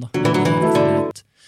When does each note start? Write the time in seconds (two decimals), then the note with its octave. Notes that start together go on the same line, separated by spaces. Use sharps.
0.14 D3 F#3
0.25 E3
0.34 F#3
0.45 E3
0.59 F#3 A3 E4 A4
0.75 D3